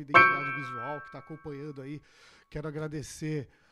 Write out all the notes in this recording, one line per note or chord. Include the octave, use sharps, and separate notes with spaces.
C#6 E6 G6 C#7 D7